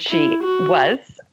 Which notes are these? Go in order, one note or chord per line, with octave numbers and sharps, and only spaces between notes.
E4
F#4